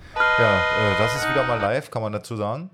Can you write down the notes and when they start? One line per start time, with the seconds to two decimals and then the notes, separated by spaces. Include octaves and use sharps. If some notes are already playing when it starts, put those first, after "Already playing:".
0.16 B4 D#5 A5 C6 F6
1.17 D#4 F#5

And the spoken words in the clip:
Ja, äh, das ist wieder mal live, kann man dazu sagen.